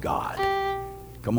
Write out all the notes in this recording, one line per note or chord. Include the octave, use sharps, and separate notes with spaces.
G4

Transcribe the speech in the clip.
God. Come